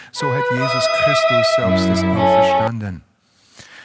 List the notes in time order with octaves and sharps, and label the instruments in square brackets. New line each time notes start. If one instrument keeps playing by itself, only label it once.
[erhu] B4
[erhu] E5 [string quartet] D#6
[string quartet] F#2 E4
[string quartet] C#4 [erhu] A4